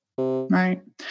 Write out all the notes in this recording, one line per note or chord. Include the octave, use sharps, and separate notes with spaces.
C3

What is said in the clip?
right?